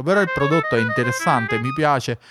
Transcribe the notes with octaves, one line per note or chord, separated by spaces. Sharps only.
F#4
C5
C#5
A4
D#5
B4
D#5
C5
E4
G4
G#4
D#6